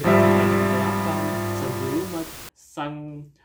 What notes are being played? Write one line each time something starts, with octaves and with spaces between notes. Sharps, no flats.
G#1 F3 G3 E5